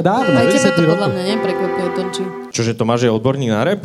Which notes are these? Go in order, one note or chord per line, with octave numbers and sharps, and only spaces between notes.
C#4 C5
F2 B3 G4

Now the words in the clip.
dávno, aj teba to podľa mňa neprekvapuje, Tonči. Čože Tomáš je odborník na rap?